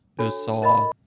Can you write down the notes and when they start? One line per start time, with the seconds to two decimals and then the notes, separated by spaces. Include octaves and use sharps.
0.19 D4 F#4 A4 C#5
0.62 A#4 D#5 F#5 B5